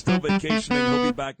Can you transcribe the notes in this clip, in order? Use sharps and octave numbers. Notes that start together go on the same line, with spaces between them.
F#3
G3
A3
B3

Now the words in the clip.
still vacationing. He'll be back